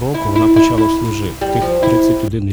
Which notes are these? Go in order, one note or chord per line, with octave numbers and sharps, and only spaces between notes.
E4
E4
E4
E4
G3
F3
E4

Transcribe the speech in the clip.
року вона почала служити тих 31